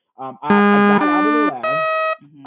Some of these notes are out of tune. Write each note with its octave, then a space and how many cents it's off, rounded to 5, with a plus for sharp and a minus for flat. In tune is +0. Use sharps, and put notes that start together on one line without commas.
G#3 -30
D4 +25
D#5 +40